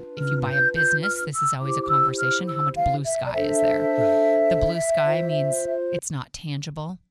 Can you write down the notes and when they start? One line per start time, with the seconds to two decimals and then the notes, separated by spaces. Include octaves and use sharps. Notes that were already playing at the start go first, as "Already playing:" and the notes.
Already playing: D4 F4 B4
0.18 F6
0.47 G6
0.76 G6
1.04 F6
1.33 E6
1.61 E4 G4 C5 D6
1.85 D6
1.89 E6
2.18 F6
2.47 E6
2.76 F5
3.05 E5
3.26 D5
3.32 D4 A4 C5 E5
5.04 F4 C5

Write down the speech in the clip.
if you Mm. buy a business, this is always a conversation. How much blue sky is there? Right. The blue sky means it's not tangible.